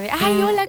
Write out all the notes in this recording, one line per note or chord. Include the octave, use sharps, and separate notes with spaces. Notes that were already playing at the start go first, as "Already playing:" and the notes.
G#3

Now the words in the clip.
de, ay, hola,